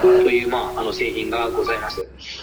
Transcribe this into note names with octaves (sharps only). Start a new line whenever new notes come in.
F#4
D6